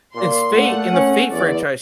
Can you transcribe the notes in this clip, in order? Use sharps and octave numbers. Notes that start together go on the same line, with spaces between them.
A#2 C6
A#2 A3 F#5
C#4
E2 D5